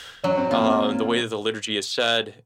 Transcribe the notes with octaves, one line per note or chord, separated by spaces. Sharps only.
F#3 C#4
C4
A#3 F4
C4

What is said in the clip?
uh, the way that the liturgy is said.